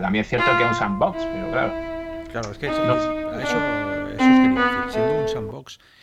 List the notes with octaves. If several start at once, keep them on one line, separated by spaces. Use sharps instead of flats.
F4
E4
D#4
D4
C4
B3
A3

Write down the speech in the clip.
También es cierto que es un sandbox, pero claro. Claro, es que yo- a eso, eso os quería decir. Siendo un sandbox